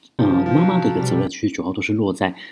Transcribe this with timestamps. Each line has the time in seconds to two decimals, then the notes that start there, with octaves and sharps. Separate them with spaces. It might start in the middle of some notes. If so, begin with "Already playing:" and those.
0.19 C3 F3
0.32 F3
0.46 F3
0.59 F#3
0.99 B2 G3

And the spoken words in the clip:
呃，妈妈的一个责任其实主要都是落在